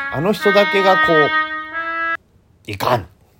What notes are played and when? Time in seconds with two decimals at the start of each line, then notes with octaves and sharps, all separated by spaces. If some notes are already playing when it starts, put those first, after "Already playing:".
Already playing: C#4
0.42 D#4
1.74 E4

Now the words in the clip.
あの人だけがこう、いかん